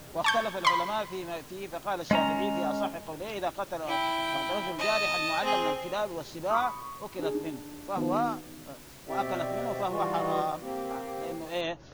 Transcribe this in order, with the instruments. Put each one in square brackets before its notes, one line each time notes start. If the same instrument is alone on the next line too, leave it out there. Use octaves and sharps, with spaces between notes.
[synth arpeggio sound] A5 C#6 G6
B5 C6
[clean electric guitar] G#3 C#4 A#5
[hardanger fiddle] E4 G5
D#5 A5
C4 G#4
[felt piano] B5 C#6 D#6
D4 G#4
D4
D#3 B3 F#4 B4
[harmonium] B2 C4 G4 D5 E5
E3 G3 F4 F#4
A#3 C4 G4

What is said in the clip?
واختلف العلماء في فيه فقال الشافعي في أصح قوله إذا قتل قتلته الجارح المعلم من الكلاب والسباع أكلت منه. فهو وأكلت منه فهو حرام. لأنه إيه